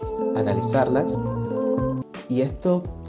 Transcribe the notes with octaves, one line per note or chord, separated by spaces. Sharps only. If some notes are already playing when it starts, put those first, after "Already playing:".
Already playing: A4
A3 C4
A#2 A4
A3 C4
A#2 A#4
C5
A#4
A3 C4
C5
C3 C5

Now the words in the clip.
analizarlas. Y esto